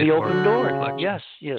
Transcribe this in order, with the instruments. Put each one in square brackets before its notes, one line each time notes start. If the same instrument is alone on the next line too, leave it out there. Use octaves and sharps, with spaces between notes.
[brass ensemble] D3 [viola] F#4
[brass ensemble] C#3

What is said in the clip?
Is the open door? reflection. Yes, yes.